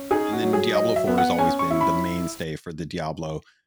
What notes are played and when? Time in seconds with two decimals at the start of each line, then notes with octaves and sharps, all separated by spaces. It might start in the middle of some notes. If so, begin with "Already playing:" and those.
Already playing: C#4
0.11 D#4 G#4
0.32 F#4
0.42 F#3
0.53 G#4
0.74 F#3 D#5
0.96 E5
1.07 B3
1.18 F#5
1.38 C#4 G#5
1.59 C#6
1.70 E4
1.81 B5